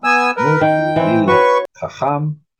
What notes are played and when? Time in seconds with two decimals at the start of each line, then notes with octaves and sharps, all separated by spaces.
0.04 B3 G#5 E6
0.37 A#4 B4
0.61 D#3 G5
0.96 E3 C4
1.28 F#4 B4 C#5 C#6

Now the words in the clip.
הסוכנות, יהודי חכם,